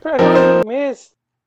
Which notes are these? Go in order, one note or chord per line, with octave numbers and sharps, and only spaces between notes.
F3 C4 D#4 A#4
C5